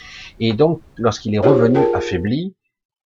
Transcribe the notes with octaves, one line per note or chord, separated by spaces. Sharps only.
D#4 F4 G4 G#4 C5 C#5
F4 G#4 A#4 G5 A5